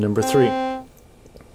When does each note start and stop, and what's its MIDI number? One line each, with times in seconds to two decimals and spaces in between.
0.22 0.81 60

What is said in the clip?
number three